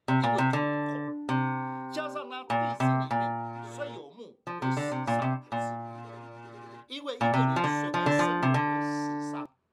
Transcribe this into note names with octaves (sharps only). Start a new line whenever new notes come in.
C3
A#2
C3
D3
C3
A#2
C3
A#2
F3
C3
D3
C3
A#2
C3
A#2
A#2
C3
F3
D3
F3
D3
F3
C3
D3